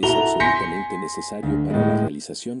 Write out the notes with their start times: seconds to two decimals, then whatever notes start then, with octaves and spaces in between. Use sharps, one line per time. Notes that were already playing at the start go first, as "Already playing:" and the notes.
0.03 E4 F#4 A4 A#5 F7 G7
0.40 G#5 C6 G6 A#6 B6 C#7
1.43 D2
1.70 A2 G#3